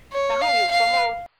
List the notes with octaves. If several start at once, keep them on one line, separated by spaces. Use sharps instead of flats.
C#5
F5
F5